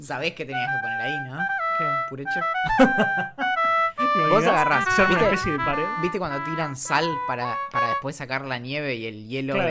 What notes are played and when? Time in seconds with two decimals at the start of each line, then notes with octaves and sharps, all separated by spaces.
0.53 F#5
0.67 G5
0.82 G5
1.39 G5
1.49 G5
1.59 E5
2.26 G5
2.41 E5
2.54 F#5
2.69 A5
2.78 F#5
2.84 G5
3.41 F#5
3.56 E5
3.99 D5
4.46 C#5
4.57 B4
4.71 G4
4.86 F#4
5.17 D4
5.26 E4
5.34 F#4
5.43 G4
5.58 E4
5.72 D4
6.29 E4
6.87 E4
7.02 B4
7.41 B4
7.45 C#5
7.74 C#5
7.88 C#5